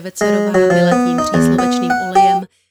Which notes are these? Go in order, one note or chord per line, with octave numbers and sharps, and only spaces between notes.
G#3
F#3
F3
B3
D#4
E2
B3
F#5
G4